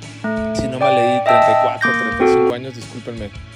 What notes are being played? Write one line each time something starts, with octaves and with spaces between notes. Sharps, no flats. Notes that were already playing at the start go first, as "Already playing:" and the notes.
A3
D5 G5 D6
D#5 E5 G5 A5 E6
A#3 D6 G6 A#6
C4 F#4 A4